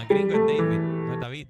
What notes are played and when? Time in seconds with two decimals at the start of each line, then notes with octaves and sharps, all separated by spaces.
0.10 G3
0.34 A3
0.59 E3